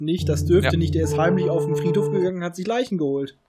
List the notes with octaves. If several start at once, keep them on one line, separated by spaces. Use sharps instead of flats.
F2 D3 E3
D3 A4 A5